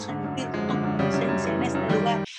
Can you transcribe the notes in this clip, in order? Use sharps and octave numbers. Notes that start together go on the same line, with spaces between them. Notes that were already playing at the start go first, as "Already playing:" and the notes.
Already playing: G#2 A3
D3
F#2
F#2
F3 G#3
D3
F#2
C#3 G3
F#2
F#2
E3
C#3
F#2
D#3 G3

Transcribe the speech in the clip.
sentir tu presencia en este lugar,